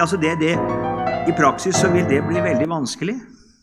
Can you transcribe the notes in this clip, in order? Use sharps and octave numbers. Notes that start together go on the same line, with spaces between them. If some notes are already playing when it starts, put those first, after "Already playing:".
Already playing: F2 E4 A#5
B5
A#1 G#2 F3 G#3 B3 B5
C#6
G5
F#5
E5
F5
F5
G#1 F#2 D3 F3 A3 E5
D#5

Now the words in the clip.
Altså det, det, I praksis så vil det bli veldig vanskelig